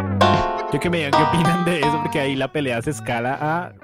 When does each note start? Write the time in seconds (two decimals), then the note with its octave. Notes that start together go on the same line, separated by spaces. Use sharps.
0.21 G#3 A3 C4 F4 F#4
1.13 A#3 B3 G4 D#5
1.45 G4
1.83 A#3